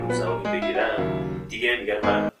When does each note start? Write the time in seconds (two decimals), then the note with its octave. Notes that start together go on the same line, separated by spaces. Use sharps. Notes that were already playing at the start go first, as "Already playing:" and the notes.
Already playing: A#1 A#2 F#3
0.09 B3 B4
0.27 A#3 A#4
0.45 G#3 G#4
0.62 E4
0.75 F#4
0.80 E4
0.97 D#2 C#3 F#3 A#3
2.03 G#1 G#2 D#3 G#3 B3 G#4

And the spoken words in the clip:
19 بگیرم دیگه میگن من